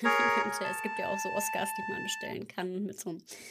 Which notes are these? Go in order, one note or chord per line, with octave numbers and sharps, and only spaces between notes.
G#4 A#4 C#5 A#5
A5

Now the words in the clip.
man könnte, es gibt ja auch so Oscars, die man bestellen kann mit so einem,